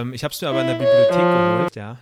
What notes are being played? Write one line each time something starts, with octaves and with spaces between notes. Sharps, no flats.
E4
C#5
F3